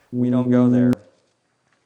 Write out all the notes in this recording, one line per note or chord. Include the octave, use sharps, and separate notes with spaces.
B2
B2